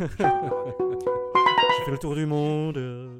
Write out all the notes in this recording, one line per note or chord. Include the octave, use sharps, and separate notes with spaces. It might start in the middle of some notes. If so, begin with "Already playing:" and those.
F#4 G5
B4
F#4
B4
F#4 C6
B5
A#5
B4
B5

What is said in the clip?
j'ai fait de la radio, euh, J'ai fait le tour du monde.